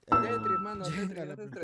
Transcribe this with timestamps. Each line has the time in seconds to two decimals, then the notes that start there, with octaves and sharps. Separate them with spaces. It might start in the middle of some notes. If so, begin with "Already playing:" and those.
0.12 E6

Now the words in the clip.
eh, Tetris, mano. Tetris, Tetris.